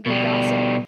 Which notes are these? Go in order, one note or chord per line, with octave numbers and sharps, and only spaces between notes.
B2 G3